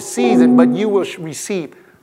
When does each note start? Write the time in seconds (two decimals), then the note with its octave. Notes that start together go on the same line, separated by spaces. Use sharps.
0.18 G4
0.24 F#4
0.29 B3